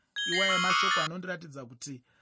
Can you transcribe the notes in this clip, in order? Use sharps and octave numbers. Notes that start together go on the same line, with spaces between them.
G#6 G7
A#6 C7 F#7
C#6 E6 F6
D6 D#6 F#6 A#6 C#7 D#7
A6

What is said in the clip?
Iwaya mashoko anondiratidza kuti